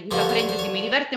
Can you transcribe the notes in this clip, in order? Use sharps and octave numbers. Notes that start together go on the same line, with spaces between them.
G2 D3 F3 A#3 C5
C#5
C5
C#5
C5
C#5